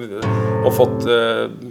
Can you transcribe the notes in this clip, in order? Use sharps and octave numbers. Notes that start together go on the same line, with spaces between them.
F#2 A2 C3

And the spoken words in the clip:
og fått uh,